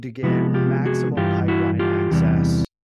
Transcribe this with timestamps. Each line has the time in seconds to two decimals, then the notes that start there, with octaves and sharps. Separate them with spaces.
0.23 C3 F3 G#3 B3 E4 F#4
0.54 F4 G4
0.86 F#4 G#4
1.17 G2 E3 F4 G4
1.48 E4 F#4
1.79 F4 G4
2.11 E2 C3 E3 G3